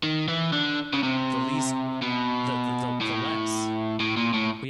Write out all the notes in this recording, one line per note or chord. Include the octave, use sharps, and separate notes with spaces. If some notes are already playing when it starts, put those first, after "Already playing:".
D#3
E3
D3
C#3
C3
B2
A2
A2
A#2
A2